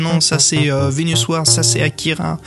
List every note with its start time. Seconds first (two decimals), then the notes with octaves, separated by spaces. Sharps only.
0.10 F3
0.33 C#3
0.56 C3
0.79 G2
1.13 A#2
1.47 A#2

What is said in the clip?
Non ça c'est euh, Venus Wars ça c'est Akira.